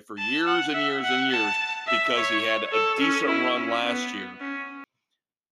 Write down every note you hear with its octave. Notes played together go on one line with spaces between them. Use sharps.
A5
F#5
E5
F#5
A5
E5
C#5
A4
C#4
E4
C#4
B3
C#4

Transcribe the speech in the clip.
for years and years and years because he had a decent run last year.